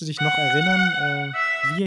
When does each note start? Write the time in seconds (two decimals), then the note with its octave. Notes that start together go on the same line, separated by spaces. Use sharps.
0.18 F#5
1.35 E5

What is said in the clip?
du dich noch erinnern? Äh, wir